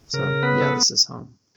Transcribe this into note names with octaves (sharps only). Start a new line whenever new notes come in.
C#3 A#4
B3 B4
A4